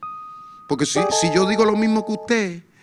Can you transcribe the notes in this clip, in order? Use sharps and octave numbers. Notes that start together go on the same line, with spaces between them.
D#6
G4 G#4 D5 G5 G#5 D#6
A4 D#5 G#5 A5